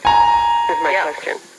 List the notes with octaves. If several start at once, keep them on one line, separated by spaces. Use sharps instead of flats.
G#5 A#5